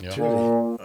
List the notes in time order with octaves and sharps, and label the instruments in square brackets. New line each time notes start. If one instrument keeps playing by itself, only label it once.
[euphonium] A#2